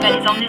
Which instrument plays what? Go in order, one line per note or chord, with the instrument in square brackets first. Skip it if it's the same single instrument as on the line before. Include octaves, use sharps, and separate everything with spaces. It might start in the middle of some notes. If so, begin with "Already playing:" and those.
Already playing: [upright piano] D3 G3 C4 E4
B4